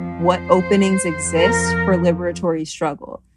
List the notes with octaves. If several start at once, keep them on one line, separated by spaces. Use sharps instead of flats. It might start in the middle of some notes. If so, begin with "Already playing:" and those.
Already playing: F2 F3
C5
F2 F3
A#4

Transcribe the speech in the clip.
what openings exist for liberatory struggle.